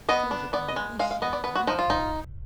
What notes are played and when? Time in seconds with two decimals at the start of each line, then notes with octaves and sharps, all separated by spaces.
0.09 B3 D#5
0.31 D4
0.53 B3 D5
0.68 D#5
0.76 G#3
0.99 G#3 F5
1.11 F5
1.22 B3 D#5
1.33 D5
1.44 B3 B4
1.55 F#4
1.67 F3 D#4
1.79 F4
1.90 D#4